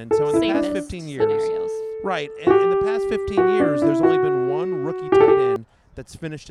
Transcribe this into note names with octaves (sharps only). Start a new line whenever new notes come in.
A4
E4
D4
A4
F#4
G4
F#4
D4
E4
F#4
G4
A4
G4